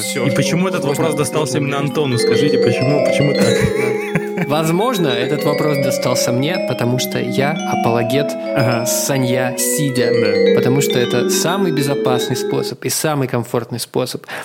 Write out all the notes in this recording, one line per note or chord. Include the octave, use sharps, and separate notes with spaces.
G3 C5
F4 C#5
G3 C5
A#3 C#5
F#4
A#3
F#3 C5
D#4
F#4
B3
F#4
B3
G#3
D4
F4
A4
G3 A#4
D#4 B4
F#4 B4
F#3 C5
E5
C4 D#5
E4 D5
C#5
G3 C5
C#4 B4
F4 A#4
A4
G#3 G#4
E4
G#3
G#3
F4
G#3
A3
F4
A3
A3 G4
F#4 G#4
A3 G#4
F#3 C5
C#4 B4
F#3 C#5
F#3 D5
C#5
D4 D5
F4 C5
C#5
G#3 D5
E4
G#3
G#3 D#5
D#4
F#4
G3
D#4
G3
A3
F4 F#5
A3 F5
B3 E5
B3
E4
G#3
E4 C#5
G#3 D5
A#3 D#5
F4
A#3
B3 C#5
F#4
B3
B3 B4
B3
E4
B4
G3 A#4
C5
D4
B4
G3 A#4
A3 G#4
F4
A3
G3 F#4
D4 G4
F#4
F4
B3 G4
B3 G4
E4
A3 A4
D#4
F#4
G4
G#3 G#4
E4
G#3